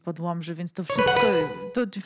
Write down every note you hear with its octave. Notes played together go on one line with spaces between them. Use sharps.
C#5
B4
F#5
B4